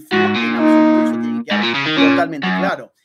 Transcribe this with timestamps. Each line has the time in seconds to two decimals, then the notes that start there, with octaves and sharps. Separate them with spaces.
0.12 G#2 F#4
0.35 A#2
0.59 D#4
1.51 G#2
1.63 A#2
1.74 C#3
1.86 D#3
1.97 A#2 C#4
2.43 F#2